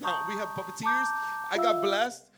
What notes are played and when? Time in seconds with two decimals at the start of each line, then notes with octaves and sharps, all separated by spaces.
0.04 A5 A#5 C#6 D#6 G6
0.83 A5 A#5 D6 G6
1.55 F4 E5 F5 E6